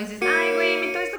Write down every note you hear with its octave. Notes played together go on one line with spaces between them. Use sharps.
A#3 F#4 A#4 C#5 C#7 D#7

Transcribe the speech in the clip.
dices, ay, güey, meto esto